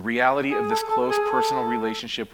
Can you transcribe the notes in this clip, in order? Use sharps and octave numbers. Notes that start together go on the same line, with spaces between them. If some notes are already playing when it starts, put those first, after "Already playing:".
G#4
A4
A4
G#4
A4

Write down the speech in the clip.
reality of this close personal relationship